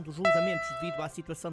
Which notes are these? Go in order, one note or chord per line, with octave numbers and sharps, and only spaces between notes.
E5